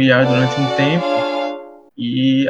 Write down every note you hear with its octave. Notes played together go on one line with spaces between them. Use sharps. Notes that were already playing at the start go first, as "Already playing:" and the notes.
B3 F4 A4 D5 F#5
C#4 F#4 A4
D4 F4 G#4 C#5 F5